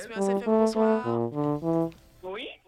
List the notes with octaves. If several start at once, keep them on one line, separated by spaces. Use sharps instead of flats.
G3
A3
A3
A#2
D3
E3